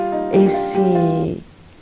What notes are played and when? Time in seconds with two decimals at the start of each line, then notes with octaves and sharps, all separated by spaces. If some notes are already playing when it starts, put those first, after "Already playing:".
Already playing: G3 F4
0.12 D#4
0.33 A#3 D4 F4 G4
0.46 G4
0.54 F4
0.75 G3 G4
0.95 F4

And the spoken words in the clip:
esse